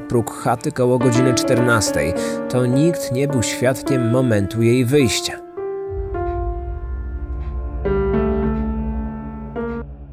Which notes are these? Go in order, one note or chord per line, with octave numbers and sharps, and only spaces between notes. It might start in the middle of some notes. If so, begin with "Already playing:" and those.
Already playing: D4
D4
E4
C#4
D4
C#4
A#3
C#4
D4
E4
F4
G4
F4
G3
A3
A3
A#3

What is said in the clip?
próg chaty koło godziny 14, to nikt nie był świadkiem momentu jej wyjścia.